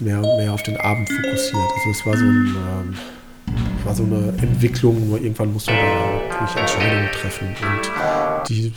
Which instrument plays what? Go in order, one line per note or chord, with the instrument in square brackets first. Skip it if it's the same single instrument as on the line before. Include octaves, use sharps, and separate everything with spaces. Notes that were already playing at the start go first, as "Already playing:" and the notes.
[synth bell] D#5
C#7
C7
C#4
C5
A#5
C7
B3
[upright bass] A#1
F#3
B2
[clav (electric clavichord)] A1 A#2 A4 B4 D5 E5
F3
G1 C#2 A3 A#4 C#5 A#5
G4 A4 D#5 G5
G3 A3 E4
D#2 B2 D3